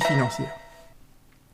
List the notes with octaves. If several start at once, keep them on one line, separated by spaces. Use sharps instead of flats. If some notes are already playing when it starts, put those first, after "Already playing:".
E5 A#5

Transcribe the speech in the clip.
financière.